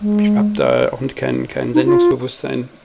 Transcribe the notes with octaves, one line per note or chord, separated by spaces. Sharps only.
G#3
D#4
F4